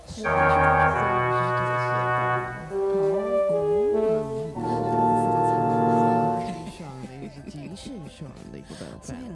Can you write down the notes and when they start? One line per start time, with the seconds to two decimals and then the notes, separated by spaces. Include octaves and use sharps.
0.24 E2 D#3 C#5 G5
0.94 B2 F#4
2.71 G3
3.14 D5
3.51 G#4
3.94 A3
4.56 D#2 A#2 F#3 F4 A4 A5